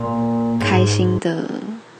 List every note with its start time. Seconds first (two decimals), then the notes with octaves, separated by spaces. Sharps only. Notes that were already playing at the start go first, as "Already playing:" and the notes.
Already playing: A#2
0.61 G#2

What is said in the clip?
开心的